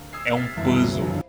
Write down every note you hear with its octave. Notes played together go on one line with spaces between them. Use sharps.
D#6 E6 G#6 C7
F6 A6 B6 C7
G1 C2 F#2 E4
C#3 F#3 B3
F#2 D3 F3 F#3 F4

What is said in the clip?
é um puzzle